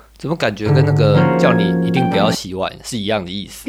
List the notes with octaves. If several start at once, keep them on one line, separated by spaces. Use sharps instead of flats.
G#2 D3
F3 A#3 C#4 F4 F#4 C5
G#6
G5
G3 A3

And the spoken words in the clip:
怎么感觉跟那个叫你一定不要洗碗是一样的意思？